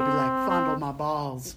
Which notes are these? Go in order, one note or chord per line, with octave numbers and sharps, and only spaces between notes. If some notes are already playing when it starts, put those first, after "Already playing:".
Already playing: C4
C4